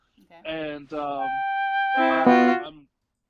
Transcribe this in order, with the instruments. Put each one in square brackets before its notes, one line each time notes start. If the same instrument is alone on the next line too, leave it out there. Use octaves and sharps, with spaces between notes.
[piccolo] G5
[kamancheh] C4 E4
[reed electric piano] B3 [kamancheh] F4 F#4